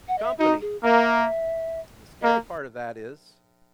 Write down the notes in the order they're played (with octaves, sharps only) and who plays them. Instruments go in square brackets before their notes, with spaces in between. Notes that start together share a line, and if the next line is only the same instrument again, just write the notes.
[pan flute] F#5
D#5
E5
[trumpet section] D#4 [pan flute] F#4
[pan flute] G#4
[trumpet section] A#3 [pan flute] E5
[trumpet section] A#3 [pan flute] D#5